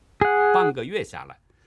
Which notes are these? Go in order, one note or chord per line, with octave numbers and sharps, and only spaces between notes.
G#4 F#5